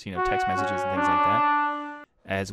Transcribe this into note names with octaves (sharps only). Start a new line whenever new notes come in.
F#4
C#4
D4